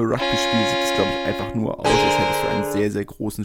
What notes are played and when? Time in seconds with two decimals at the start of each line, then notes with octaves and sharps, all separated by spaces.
0.18 C#4 F4
1.84 D3 G#4 A#4 C5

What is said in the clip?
Rugby-Spiel sieht es, glaube ich, einfach nur aus, als hättest du einen sehr, sehr großen